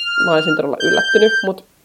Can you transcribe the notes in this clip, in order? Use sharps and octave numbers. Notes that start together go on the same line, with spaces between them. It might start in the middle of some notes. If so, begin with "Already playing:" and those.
Already playing: F6
G6